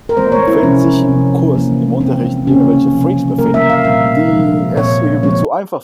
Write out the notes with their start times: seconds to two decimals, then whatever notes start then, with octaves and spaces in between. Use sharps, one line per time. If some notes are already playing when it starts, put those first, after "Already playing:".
0.09 A#4
0.17 E3 G#3 C4 C5
0.32 C#5
0.48 E4
0.63 C3 F3 G#3 C4 C#4
1.09 C3 F3 C4
1.55 E3 A#3
2.01 E3 G#3 C4
2.47 C#3 E3 A#3 C#4
2.93 C3 F3 C4
3.39 E3 G3 A#3 A#4
3.54 E5
3.70 F5
3.85 A#2 G3 C4 E5
4.31 C3 F3 G#3
4.77 A#2 G#3 C4 C#5
5.23 C#3 F3 G#3 C4 C#5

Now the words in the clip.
Und wenn sich im Kurs, im Unterricht irgendwelche Freaks befinden, die es irgendwie zu einfach